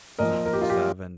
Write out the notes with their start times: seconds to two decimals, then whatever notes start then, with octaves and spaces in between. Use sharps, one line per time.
0.19 A#2 F3 A#4 D#5
0.46 A#4
0.53 G4
0.62 F4
0.70 G4